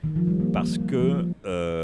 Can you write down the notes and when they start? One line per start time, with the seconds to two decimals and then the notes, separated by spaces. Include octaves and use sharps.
0.04 D#3
0.16 F3
0.27 G3
0.40 A#3
0.60 A#3
0.80 G3
1.00 F3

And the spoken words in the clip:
Parce que